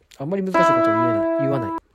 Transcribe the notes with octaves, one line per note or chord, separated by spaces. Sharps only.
E4